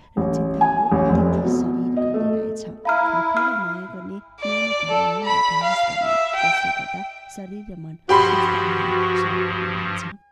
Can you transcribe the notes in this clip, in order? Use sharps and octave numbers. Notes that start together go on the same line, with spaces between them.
A1
G#5
A1
F1
B2
D#5
A3
E4 F5 A#5 F6
F6
D5
A4
B5
F5
E5
G5
G2 F3 F#4 G4 B5 C6